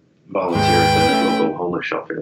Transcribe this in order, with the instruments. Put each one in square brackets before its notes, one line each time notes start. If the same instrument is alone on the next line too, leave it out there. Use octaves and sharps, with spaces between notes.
[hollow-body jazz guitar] D#2 G#2 G#3 [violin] B4 G5
[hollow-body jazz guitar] A3 C#4